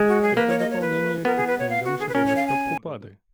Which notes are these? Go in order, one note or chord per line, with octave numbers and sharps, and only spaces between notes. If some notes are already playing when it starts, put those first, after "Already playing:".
Already playing: G#3
F#4
G#4
A#3 B4
C#5
D#5
C#5
B4
B3 A#4
G#4
B4
C#5
F5
F#4
G#4
B4
C#4 A#4
C#5
F5
G#5